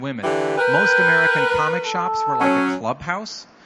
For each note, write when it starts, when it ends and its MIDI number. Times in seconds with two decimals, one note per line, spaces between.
0.24 0.56 50
0.24 0.56 52
0.24 0.56 67
0.58 1.93 70
0.58 1.93 71
0.58 1.47 79
1.85 2.63 69
2.41 2.73 54
2.41 2.73 61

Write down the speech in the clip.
women most American comic shops were like a clubhouse.